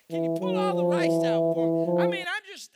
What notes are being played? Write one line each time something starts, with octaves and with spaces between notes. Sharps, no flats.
E3
F#3
F3
E3
E3
F3